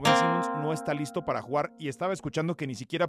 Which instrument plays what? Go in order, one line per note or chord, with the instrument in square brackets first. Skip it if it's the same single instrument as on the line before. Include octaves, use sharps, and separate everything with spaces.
[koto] A#3 C4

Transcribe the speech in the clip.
Ben Simmons no está listo para jugar y estaba escuchando que ni siquiera